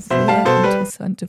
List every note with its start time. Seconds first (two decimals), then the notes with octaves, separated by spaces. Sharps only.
0.10 B2 C5 E5
0.28 G3 F5 A5
0.45 B2 A4 C5
0.63 G3 B4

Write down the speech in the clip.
sehr interessante